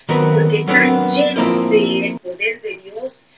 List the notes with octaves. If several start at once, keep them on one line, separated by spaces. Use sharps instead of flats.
D#3 F#3 B3 C4 A#4 B4
F#3 G3 B3 C4 D4 A#4
F3 A#3 C4 E4 A#4 D#5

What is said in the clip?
porque están llenos del poder de Dios,